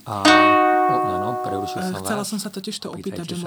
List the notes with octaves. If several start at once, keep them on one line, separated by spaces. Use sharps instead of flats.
D#4 F#4